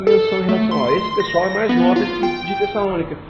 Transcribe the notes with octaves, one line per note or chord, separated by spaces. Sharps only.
A4
A3
C6
A#6
B3
F4
G5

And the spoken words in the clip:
menção em relação a esse pessoal é mais nobre do que de Tessalônica.